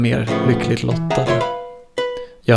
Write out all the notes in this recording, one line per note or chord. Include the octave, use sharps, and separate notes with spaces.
A2 C#3 F3 A3 B3
E3
G#4 E5 F#5 A5 A#5
D2 F4 A#4 C#5 E5 C6
B4 F5 B5
B4